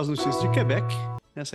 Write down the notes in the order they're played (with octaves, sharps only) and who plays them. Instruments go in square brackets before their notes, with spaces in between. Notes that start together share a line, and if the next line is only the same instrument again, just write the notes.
[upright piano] E4 F#4 B4
[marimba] A#2